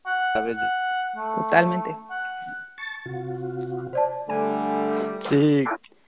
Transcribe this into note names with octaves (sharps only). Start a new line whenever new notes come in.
F#5
F#5
A3
F#5
A5 C#6 A6
C3 F4 F#4
C5 D5 A5
D3 G3 A3 G#5